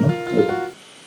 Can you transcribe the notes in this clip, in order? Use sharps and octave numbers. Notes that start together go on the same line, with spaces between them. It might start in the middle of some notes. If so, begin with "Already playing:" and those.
Already playing: A#4
F4
F4
F4
F#4